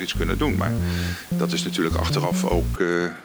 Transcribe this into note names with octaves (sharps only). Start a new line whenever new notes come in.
G1
F#2
A#2
F2
F3
E2
D3
F#3
A#1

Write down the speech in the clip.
iets kunnen doen. Maar dat is natuurlijk achteraf ook uh,